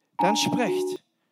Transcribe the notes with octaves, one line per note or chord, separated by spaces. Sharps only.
D4 G#5 A#5
D4
F#4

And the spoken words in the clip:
dann sprecht.